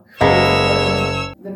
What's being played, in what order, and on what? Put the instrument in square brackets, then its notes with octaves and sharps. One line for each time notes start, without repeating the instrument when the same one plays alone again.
[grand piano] F#1 [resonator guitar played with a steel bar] G#3 A#3 B3 [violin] C#5 E6